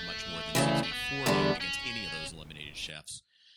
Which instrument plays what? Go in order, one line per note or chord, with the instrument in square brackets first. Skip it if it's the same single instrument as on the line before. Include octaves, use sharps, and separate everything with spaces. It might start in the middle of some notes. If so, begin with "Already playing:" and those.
Already playing: [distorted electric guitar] A3
[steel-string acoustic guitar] D2 C#3 E3
[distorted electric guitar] A3
B3
[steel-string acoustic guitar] E2 D3 G3
[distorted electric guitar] C#4